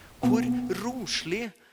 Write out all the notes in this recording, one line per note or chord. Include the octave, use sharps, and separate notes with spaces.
B2 A#3 B3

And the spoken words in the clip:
hvor romslig